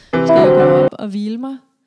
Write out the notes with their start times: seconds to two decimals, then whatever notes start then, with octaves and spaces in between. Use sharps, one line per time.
0.13 C3 E3
0.29 E4
0.36 D3 F#3
0.45 C4
0.60 D3